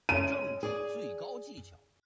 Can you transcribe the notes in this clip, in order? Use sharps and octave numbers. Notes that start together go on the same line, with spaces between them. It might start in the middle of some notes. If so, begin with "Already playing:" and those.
G#3 C#4 D#7
G#4 D5